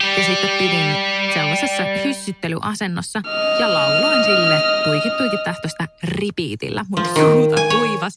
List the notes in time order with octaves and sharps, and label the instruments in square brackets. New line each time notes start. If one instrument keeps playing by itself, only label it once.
[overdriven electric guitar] G3 G4
[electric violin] D#5 F6
[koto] F3
D#3
G#5
C#5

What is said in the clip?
ja sitten pidin sellaisessa hyssyttelyasennossa ja lauloin sille tuikit tuikit tähtöstä ripiitillä. Mun suuta kuivas.